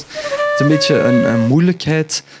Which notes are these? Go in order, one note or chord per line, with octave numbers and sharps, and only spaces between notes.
D#5
D5
C#5
D5
C#5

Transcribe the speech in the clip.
Het is een beetje een, een moeilijkheid